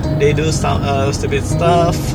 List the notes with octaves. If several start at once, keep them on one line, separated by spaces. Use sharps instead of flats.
D3 D#4
G2
G2
G2
G2
G2
G2
G2
D#3 D#4
D#3 F#4
D#4